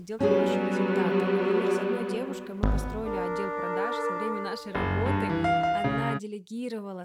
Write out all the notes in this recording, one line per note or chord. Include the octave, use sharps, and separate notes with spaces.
F#3 G3 B3 C#4 G#4
G#1 B3
D4 A#4
F#1
G2
E3
F5
F5
C#3